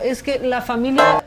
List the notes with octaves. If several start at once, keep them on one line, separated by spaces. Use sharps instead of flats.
D#3 C5 E5 G#5 A5